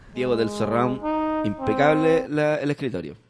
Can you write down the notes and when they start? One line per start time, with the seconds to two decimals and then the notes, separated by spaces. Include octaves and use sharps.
0.15 G#3
1.03 D#4
1.60 C4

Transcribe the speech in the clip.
Diego del Surround, impecable la- el escritorio.